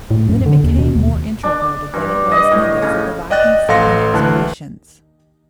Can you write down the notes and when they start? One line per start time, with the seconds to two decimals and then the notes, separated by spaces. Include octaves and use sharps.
0.11 A2
0.29 F#2
0.46 D3
0.64 D#2
0.78 B2
0.96 D#2
1.43 D4
1.94 G2
2.32 D#5
2.52 A2
2.82 C#3
3.30 D5 D#5 G5 F#6 A6
3.68 A1 A4 F5 C6 A#6 C#7
4.14 D2 E3 A5 F#6